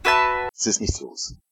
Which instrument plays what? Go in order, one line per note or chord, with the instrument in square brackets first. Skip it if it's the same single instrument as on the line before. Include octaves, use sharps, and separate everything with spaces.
[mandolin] F#4 B4 E5 A5